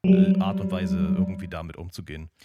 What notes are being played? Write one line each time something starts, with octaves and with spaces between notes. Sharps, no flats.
F#3 G3